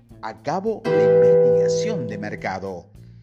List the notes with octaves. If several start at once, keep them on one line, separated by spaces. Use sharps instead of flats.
E3 G4 B4 C5